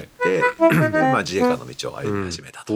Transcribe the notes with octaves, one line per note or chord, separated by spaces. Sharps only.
B4
B4
E4
D#4
D#4
C4
B3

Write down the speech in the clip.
って、でまあ自衛官の道を歩み始めたと。